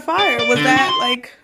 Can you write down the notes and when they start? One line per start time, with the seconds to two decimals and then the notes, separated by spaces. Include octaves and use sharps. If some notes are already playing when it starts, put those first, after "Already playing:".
0.19 D5
0.39 D5
0.56 D3
0.76 F#4
0.89 C6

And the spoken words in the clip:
fire was that like